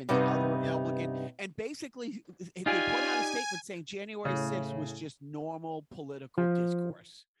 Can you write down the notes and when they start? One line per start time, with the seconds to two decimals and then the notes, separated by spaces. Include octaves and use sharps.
0.09 G2 C3 G3 B3 D#4
2.66 D#4 F4 G4 D5 G#5
4.25 A2 C#3
6.38 F3